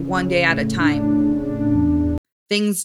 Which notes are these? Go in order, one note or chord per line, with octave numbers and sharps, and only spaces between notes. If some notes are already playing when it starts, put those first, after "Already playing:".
Already playing: C#3
C#3
A2
D4
C#3
D4
E2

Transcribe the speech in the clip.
one day at a time. Things